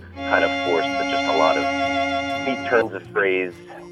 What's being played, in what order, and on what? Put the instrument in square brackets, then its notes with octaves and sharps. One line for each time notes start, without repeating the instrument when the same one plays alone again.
[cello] C#4 F5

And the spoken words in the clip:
kind of forced, but just a lot of neat turns of phrase.